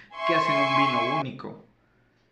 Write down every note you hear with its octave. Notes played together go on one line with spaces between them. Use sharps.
E5 G#5 C6 C#6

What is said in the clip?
que hacen un vino único.